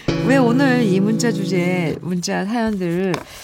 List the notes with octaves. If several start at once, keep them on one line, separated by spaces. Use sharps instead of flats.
C#3 E3